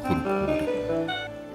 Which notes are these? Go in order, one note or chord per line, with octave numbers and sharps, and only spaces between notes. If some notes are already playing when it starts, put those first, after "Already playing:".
C4
G3
D#4
B4
E3
F#5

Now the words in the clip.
geroepen hoorde.